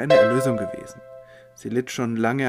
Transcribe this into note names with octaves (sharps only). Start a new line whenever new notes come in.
C5 E5